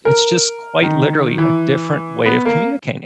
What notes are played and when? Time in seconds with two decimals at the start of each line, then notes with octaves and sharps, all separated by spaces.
0.05 A#4
0.82 D#3
1.38 E3
2.26 B3
2.45 A#3